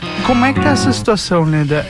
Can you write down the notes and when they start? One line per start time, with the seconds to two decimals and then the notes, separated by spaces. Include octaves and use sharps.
0.03 F3 D#4 D#6
0.24 G#2 C#6 E6
0.56 F#2 A2 F#4